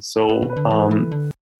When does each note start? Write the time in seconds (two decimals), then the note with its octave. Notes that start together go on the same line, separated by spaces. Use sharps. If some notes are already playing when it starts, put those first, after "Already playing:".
0.22 A4
0.29 A2 B4
0.42 B2
0.50 B4
0.57 D3
0.70 E3 A4
0.91 E3
1.12 D3